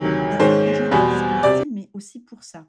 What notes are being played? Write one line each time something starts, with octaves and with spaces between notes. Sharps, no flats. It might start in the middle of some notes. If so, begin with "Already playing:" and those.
Already playing: D2 C3 D#3 F#3
G#2 D#3 G#3 C#4 C5
E2 B2 G3 B3
C3 D5